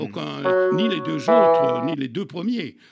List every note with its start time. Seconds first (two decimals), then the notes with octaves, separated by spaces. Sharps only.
0.44 F#3
1.28 E3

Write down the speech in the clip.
aucun, ni les deux autres, ni les deux premiers.